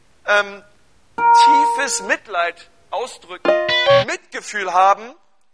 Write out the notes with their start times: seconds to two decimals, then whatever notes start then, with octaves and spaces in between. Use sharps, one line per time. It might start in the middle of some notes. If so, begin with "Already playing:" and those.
1.18 A#4
3.45 F4 D#5
3.70 B4
3.86 B2 C#5 G5